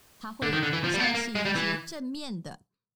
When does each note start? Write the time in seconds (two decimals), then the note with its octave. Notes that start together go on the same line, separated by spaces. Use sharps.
0.42 D3
0.53 D#3
0.63 D3
0.73 E3
0.84 F3
0.94 G3
1.00 B3
1.04 A#3
1.14 A#3
1.35 G#3
1.45 G3
1.55 E3